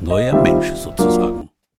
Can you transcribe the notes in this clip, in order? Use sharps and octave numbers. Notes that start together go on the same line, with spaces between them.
D#5
D#3 G3 C4 F4 E5
F#3 A#3 D4 F4